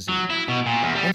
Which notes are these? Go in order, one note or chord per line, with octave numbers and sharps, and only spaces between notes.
F#3
E4
B2
A#2
E2
G3